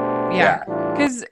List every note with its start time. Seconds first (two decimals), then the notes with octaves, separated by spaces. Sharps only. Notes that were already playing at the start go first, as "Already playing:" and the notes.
Already playing: B2 A3 D4 G4 C5
0.67 A2 E3 G3 D4 F4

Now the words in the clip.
Yeah, because yeah.